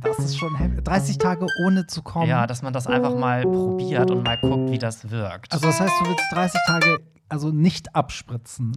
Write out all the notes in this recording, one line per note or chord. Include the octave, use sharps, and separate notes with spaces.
A4
C#3
C#6
B1
C#3
A4
G6
B3
F#3
F#3
F7
C3
E4
F4
A#4
G5
D#5
F5
F6
D5